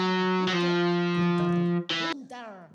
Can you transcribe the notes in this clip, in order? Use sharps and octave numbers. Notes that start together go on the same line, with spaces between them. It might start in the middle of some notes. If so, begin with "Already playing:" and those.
Already playing: F#3
F#3
F3
E3